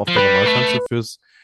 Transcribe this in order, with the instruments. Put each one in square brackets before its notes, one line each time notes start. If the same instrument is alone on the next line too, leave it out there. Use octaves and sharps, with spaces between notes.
[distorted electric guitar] F3
[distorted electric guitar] G3 [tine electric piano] B4
[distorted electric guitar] A3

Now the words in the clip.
auf der Normalschanze fürs,